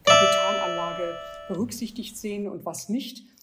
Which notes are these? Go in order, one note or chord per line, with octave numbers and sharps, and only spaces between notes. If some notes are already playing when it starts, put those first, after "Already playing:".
D5 E5